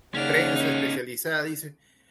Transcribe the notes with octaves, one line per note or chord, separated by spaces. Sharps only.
D#2 C#3 C#4 D5 F#5 F6
C#4 D#4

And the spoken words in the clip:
prensa especializada dice,